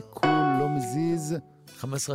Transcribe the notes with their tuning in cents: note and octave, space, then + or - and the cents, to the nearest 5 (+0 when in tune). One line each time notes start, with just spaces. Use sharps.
F#4 +0 B5 +20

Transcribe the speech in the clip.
קול, לא מזיז? 15